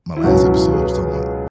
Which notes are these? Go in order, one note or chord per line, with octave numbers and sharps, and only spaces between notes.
E4
C#2 B2 F#3 C#4 F#4
E4
G#4 B4